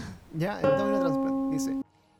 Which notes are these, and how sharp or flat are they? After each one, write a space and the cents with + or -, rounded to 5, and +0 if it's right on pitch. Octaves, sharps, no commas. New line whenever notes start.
C#4 -45